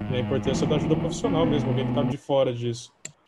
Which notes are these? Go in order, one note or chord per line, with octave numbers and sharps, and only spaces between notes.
G#2
D#2 A2 F3
E1 C#4
B2 A3 B3 C4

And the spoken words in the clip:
e a importância da ajuda profissional mesmo alguém que está de fora disso